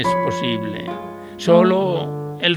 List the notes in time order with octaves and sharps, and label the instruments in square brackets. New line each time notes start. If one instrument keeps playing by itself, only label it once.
[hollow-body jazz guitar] F3 [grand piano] C#5 B5
[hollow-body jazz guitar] G#3 F4
[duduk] A3
D3